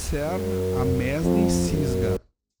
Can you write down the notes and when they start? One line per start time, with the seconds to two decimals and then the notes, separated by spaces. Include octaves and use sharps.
0.24 F#2
1.22 F2
1.71 F#2